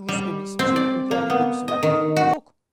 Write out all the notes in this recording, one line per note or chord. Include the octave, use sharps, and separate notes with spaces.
G3
C4
D5
A#3
B3
D#5
D#3
F#4